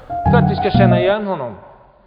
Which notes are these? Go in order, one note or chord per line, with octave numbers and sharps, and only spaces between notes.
F5
F#2 D3 F#3 G#5
F#5
F#5
B2 F#3 A#3 F5
D#5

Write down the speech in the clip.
För att vi ska känna igen honom.